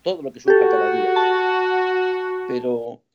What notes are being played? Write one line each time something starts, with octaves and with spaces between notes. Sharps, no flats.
F#4 G4 A4
A5